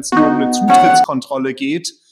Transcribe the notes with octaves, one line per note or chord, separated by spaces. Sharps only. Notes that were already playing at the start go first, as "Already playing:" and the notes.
B3 D#4 F#4
C#4 F#5